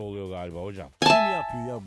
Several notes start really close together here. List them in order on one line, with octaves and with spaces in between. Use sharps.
G#5 A5 E5